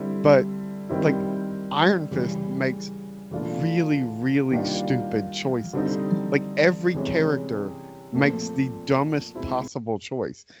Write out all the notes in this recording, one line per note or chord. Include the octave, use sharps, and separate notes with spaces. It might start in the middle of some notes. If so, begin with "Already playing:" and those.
Already playing: D3 G3 C4 E4
D#3 G3 C4 E4
C#3 E3 G3
C#3 E3 A3 D4 F4
D#3 G3 A#3 D4 F4
D3 G3 C4 D#4
C3 E3 G#3 C#4
A#2 F3 A3 C4
B2 G#3 C4 E4